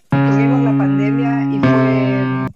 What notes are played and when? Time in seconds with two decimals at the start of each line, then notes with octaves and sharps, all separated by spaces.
0.12 C#3
1.63 C3